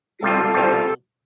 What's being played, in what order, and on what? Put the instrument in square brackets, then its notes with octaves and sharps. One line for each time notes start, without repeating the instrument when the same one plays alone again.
[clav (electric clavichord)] C2 C3 G3 F4 [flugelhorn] A4
[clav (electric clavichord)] C2 C3 G3 F4